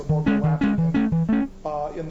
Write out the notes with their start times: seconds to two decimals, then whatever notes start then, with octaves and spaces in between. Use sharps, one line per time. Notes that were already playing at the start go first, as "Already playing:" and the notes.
0.09 D#3
0.26 G#3 C#4
0.43 D#3
0.61 G#3 C#4
0.78 E3
0.94 A3 C#4
1.12 E3
1.29 A3 C#4